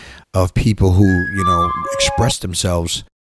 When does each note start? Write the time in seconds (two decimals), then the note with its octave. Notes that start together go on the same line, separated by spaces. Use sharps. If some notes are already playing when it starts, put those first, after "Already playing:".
1.04 G#6
1.39 D6
1.58 C6
1.84 C#5
2.06 G#5